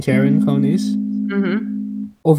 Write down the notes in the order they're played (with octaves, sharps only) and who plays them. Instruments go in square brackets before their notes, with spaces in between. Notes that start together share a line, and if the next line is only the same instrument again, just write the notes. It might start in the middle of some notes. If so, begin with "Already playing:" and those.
[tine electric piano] G#3 C4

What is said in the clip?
Djarin gewoon is. Mhm. Of